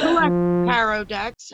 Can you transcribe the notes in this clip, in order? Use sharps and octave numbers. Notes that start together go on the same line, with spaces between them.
F3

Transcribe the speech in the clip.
collect tarot decks